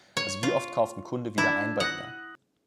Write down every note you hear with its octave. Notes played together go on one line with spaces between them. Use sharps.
C#5
F4
D4 E4 D5
F#5 D#6 F#6 A#6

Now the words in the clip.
Also wie oft kauft ein Kunde wieder ein bei dir?